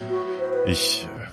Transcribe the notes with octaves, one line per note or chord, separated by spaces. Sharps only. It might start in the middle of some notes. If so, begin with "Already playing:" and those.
Already playing: A2 F#3 B3
F#4
C5
B4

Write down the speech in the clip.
ich